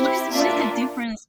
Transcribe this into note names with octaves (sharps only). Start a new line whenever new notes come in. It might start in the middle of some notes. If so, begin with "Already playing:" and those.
Already playing: C4 E4 G4
A#3 D4 F4 D5 E5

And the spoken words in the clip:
What is what same. is the difference?